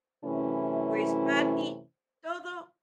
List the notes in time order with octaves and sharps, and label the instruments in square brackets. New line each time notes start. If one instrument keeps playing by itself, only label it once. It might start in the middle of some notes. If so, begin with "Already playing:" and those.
[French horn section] F#2 C3 E3 A3 C#4 E4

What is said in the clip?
Pues Patti, todo